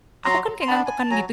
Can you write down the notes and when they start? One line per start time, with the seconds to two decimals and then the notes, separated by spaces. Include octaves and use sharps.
0.25 F#3 A#5 C6
0.62 C6
0.67 B3 D4 A5 B5
0.86 G#5
0.98 A5
1.10 F#3 G#5 A#5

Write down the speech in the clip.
aku kan kayak ngantukan gitu